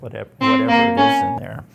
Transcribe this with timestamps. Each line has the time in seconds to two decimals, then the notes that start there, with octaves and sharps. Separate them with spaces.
0.41 C4
0.68 A#3
0.97 C#4